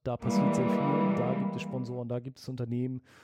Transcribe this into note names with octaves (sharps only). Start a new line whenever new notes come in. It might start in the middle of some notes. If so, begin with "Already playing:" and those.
E3 G3 G#3 A#3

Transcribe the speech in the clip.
Da passiert sehr viel, da gibt es Sponsoren, da gibt es Unternehmen,